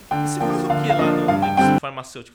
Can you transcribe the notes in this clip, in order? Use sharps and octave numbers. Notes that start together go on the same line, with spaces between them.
D3 G5
F3 A#3 D4 G5
D3 F5
F5
F3 A#3 D4 D#5
G2 F5
G5
D3 G3 C4 G5